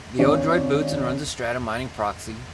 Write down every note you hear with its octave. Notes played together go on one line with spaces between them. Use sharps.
G#1 C#4 D4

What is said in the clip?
The Odroid boots and runs a Stratum mining proxy